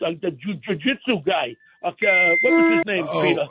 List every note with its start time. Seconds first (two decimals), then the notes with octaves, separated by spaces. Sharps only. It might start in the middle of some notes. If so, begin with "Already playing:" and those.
2.02 C7
2.48 E4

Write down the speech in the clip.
Uh, the jiu- jiu-jitsu guy. Uh, what was his name, Peter?